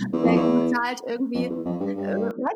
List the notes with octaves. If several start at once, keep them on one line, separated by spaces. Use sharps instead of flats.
E2
F2
E2
F2
E2
F2
G2
G2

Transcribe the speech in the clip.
der bezahlt irgendwie, äh,